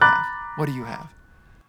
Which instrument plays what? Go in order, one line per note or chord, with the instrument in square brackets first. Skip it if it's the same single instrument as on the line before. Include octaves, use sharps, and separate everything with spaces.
[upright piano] A#5 B5 D6 F#6 A6